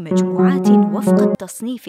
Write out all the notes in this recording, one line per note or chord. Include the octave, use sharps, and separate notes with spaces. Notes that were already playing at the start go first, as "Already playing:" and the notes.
F#3
F#3
G#3
F#3
G#3